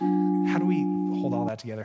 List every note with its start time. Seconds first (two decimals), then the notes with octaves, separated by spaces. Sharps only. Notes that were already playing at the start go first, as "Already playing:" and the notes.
Already playing: F#3 B3 D4 F4 G#5
1.33 G#5